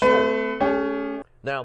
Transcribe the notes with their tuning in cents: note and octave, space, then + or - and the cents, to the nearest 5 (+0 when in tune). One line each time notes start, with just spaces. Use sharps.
A3 +0 C4 -30 B4 +35
A3 -10 C#4 +15 G4 +45